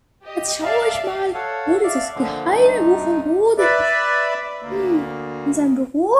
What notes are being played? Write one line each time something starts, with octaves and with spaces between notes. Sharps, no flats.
G4 D#5
D5 E5 F5 A5
A4 C#5 F5 F#5
D5 E5 F5
A#2 D3 F3
G2 C3 D#4
B4 D5 E5
D2 A#3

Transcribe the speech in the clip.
jetzt schaue ich mal, wo dieses geheime Buch vom Bode ist. Hm, in seinem Büro.